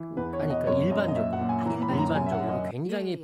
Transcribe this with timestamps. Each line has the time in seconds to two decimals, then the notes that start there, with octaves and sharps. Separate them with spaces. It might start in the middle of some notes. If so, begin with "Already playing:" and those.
Already playing: E3
0.17 E2 B4
0.33 C#5
0.42 B2
0.50 D#5
0.67 F#2 C#5
0.91 F#2 D#5
1.08 D#5
1.16 A#2 E5
1.33 F#5
1.41 A#2
1.49 G#5
1.66 E3 A#5
1.82 B5
1.90 F#2
1.99 A#5
2.15 F#2 G#5
2.26 E5
2.32 F#5
2.40 F#2
2.48 D#5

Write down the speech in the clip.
아니 그러니까 일반적으로 아, 일반적으로, 일반적으로 굉장히 예, 예.